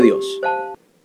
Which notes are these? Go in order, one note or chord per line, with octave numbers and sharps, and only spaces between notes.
G4
C5 F5 A5